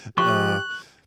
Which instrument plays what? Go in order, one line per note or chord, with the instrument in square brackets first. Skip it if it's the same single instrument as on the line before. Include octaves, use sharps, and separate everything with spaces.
[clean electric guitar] F3 [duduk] G4 [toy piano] C#6 [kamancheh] F#6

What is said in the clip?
Äh,